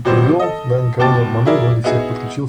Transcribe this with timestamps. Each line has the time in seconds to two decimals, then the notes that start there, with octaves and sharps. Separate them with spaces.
0.05 G#1 C3 F#3 G3 B3 C5
0.40 A4 D#5
0.99 F#1 B2 G5 A5 D6 A6
1.46 F#3 E4 G#4 A#4 D5
1.84 B3 D#4 E4 F#4 G#4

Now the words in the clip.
перевел, да, никого не обманул, вроде всех подключил,